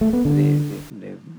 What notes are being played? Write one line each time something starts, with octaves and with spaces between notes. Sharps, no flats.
A3
B3
D3